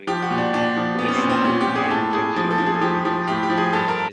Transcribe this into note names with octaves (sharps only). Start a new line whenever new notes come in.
F3 G4
F#4
A#2
D4
A#2 D4
F3
A#2 B3
C#4
C4
A#2
C4
A#2 C#4
G4
A#2
G#4
A2 A4
A2 G#4
F3
A4
F3
G#4
F3 G4
F3
A2 G4
G4
F3
G#4
G2 A4
A#4